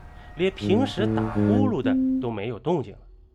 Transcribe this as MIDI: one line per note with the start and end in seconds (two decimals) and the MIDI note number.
0.61 0.84 44
0.98 1.25 45
1.36 1.66 44
1.85 2.20 60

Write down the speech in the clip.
连平时打呼噜的都没有动静了。